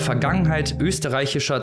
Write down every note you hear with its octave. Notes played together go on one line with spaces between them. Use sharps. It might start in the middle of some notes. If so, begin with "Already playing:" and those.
Already playing: D#3
D2 C3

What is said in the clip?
Vergangenheit österreichischer